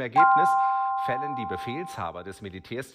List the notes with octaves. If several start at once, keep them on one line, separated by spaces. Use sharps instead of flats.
G5 C6 F6